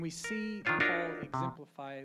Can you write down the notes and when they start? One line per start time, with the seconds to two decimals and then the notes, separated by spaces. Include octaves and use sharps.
0.24 A#4
0.65 D#3 F3 D4 F4 C5 C#5
0.80 D4 D#4 F4 F#4 A#4 C#5
1.34 C3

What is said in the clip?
we see Paul exemplify